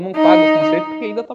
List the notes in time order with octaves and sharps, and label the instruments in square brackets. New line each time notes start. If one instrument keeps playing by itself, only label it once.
[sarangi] D#4